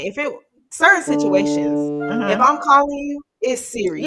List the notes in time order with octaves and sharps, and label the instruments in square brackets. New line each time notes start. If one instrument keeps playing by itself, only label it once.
[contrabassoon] D3 [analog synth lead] D4
[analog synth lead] F5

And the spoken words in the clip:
If it certain situations, if hmm I'm calling you, it's serious.